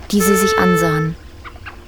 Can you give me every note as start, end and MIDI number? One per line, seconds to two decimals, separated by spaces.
0.21 1.05 69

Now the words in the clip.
die sie sich ansahen.